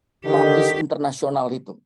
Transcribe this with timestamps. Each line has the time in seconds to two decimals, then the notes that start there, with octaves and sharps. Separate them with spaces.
0.25 D3 D#3 G4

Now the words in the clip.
publish internasional itu.